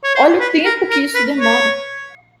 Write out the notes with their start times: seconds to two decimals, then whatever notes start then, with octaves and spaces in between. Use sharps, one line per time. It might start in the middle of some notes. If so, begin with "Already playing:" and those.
0.04 C#5
0.15 C5
0.40 B4
0.65 A#4
0.90 A#4
1.15 B4
1.40 C#5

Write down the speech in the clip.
Olha o tempo que isso demora.